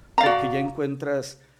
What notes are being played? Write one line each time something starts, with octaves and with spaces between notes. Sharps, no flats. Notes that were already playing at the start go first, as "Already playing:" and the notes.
F#4 D5 F5 A#5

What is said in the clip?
porque ya encuentras